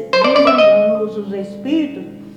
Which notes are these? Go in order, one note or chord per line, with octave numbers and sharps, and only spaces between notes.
C5
D5
D5
E5
D#5